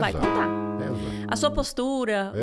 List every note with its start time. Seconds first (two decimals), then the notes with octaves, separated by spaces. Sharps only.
0.23 G#2 G#3 E4